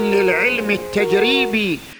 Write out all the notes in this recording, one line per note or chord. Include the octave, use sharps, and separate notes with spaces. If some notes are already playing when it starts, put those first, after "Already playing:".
Already playing: F#4 A#4
A#1 A#2 F#3 G#4 C5
F#4 A#4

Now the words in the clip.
للعلم التجريبي